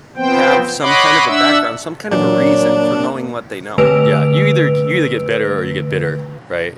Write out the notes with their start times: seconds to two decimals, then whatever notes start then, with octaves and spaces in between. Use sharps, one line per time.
0.17 F3 B3 C4 C5 G5
0.81 C#5 D#5 F#5 B5 C6 D6
1.27 D4 E5 F#5 E6
2.11 A#2 E3 F#3 A#3 D4 C#5 D5
3.78 D3 A3 B4 E6 D7 F7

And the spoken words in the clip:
have some kind of a background, some kind of a reason for knowing what they know. Yeah, you either you either get better or you get bitter, right?